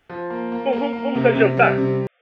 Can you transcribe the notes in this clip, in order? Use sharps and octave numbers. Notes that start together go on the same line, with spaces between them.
F3
A#3
A#3
A#3
A#3
C3
C3
G3
C3